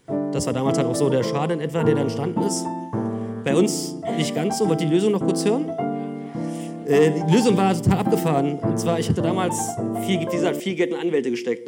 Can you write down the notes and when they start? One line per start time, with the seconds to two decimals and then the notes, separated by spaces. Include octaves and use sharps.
0.08 D3 G3 D4 E5
0.66 E3 A3 C4 E4 E5
0.94 D5
1.10 A#4
1.22 E3 A3 E4 C5
1.76 A4
1.79 A2 E3 A#3 A#4
2.36 F3 A3 C4 E4 A5
2.65 A5
2.93 A2 G3 A#3
3.50 D3 F3 C4 E4
4.03 E5
4.07 D3 G3 A#3 F5
4.21 D5
4.36 E5
4.50 G5
4.64 D3 A3 E4 G5
5.21 E3 A3 C4 E4
5.68 E5
5.78 D3 G3 A#3 F5
6.35 E3 A#3 D4
6.92 D3 G3 D4 F5
7.20 G5
7.31 A5
7.40 G5
7.49 A#2 G3 D4
8.05 F3 C4 E4 G5
8.35 F5
8.62 A2 F3 A#3 E5
9.19 A2 E3 A#3 D4 D5
9.49 A5
9.58 G5
9.68 F5
9.77 A2 G3 A#3 E4 E5
9.95 F5
10.15 E5
10.27 C5
10.34 D3 A3 D4 D5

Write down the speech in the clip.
Das war damals halt auch so der Schaden etwa, der da entstanden ist. Bei uns nicht ganz so. Wollt ihr die Lösung noch kurz hören? Äh, die Lösung war total abgefahren. Und zwar, ich hatte damals viel, wie gesagt, viel Geld in Anwälte gesteckt.